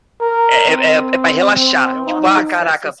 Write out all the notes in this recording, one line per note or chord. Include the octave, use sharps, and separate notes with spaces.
A#4
C4
D#4